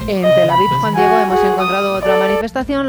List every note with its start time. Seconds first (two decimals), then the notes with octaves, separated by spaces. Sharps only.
0.24 D#5
0.53 B5
0.96 F#4 G#5
1.32 F#4 G#4
1.61 D#6
2.02 A4 D5